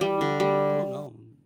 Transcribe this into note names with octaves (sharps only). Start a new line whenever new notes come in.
G3
D3
G3